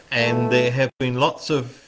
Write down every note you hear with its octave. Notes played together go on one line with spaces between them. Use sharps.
B2 E3 F3 A3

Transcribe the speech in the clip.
And there have been lots of